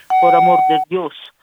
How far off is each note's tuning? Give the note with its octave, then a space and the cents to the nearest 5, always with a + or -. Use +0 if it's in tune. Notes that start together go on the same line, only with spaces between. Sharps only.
F#5 +25